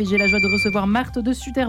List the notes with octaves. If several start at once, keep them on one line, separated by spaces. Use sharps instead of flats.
D7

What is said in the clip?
Et j'ai la joie de recevoir Marthe de Sutter.